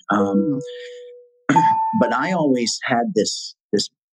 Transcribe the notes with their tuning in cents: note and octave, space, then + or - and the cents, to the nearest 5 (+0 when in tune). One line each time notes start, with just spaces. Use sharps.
B4 -15
A5 +15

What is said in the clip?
Um, but I always had this, this